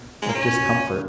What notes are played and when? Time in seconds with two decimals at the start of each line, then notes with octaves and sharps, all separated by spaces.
0.22 G#3
0.29 A#3
0.35 C#4